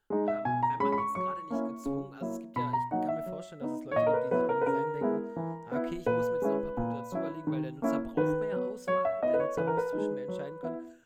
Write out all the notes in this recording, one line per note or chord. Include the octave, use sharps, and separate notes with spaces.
G#3 D#4
E5
B2 G#5
A#5
G#3 C#4 B5
B5
C#6
F#3 C#6
A#3 C#4 E4
C#3
F#3 A#3 E4
B2 B5
A#5
F#3 A#3 D#4 F#5
E5
F#3
B3 D#4
C#5
A#2 D#5
A#4
B4
F#3 B3 E4 B4
A#4
B4
C#3 A#4
G#3 B3 E4
E3
B3 E4
A#2 B4
G#3 C#4 E4
A#2
F#3 C#4 E4
D#3
A#3 C#4 E4
D#3 B4
F#3 B3
F#3 C#5
E5
B3 E4 D#5
B4
C#5
E3 B4
A#4
B4
G#3 D#4
F#3
B3 E4